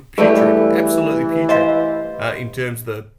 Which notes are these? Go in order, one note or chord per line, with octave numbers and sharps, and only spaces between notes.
G2 E3 A3 G4 G#4 D5
C5 D#5 F5